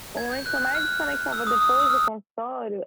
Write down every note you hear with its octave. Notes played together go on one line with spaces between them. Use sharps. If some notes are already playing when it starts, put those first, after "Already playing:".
G#6
G6
F#6
F6
E6
D#6
D#6
D#6
E6
F6